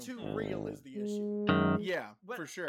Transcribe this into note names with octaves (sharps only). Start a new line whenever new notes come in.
G#1
G#3
F#2 D#3